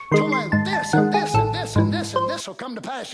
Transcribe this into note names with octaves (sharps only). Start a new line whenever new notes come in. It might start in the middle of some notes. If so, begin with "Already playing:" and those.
Already playing: C#6
D#3 G#3 C6
C6
G#2 A5
A5
D#3 G#3 F#5
G#4
A1 A4
G#2 E3
C5